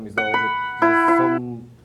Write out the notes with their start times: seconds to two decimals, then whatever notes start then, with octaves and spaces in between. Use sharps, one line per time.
0.18 F#5
0.34 B5
0.82 E4
1.08 E4